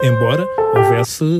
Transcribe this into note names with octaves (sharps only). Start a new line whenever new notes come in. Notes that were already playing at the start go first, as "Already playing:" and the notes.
Already playing: C5
A4
G4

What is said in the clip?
embora houvesse